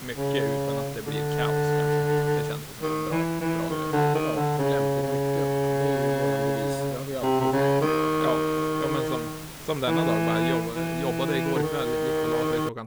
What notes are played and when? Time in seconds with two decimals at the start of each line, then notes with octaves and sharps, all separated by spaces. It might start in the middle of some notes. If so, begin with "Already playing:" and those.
0.17 C#3
1.06 D3
2.82 D#3
3.11 E3
3.40 E3
3.70 D#3
3.93 D3
4.14 D#3
4.36 D3
4.58 C#3
5.03 C#3
7.22 C3
7.40 C3
7.52 C#3
7.81 D#3
9.87 E3
10.75 E3
11.55 D3
11.63 D#3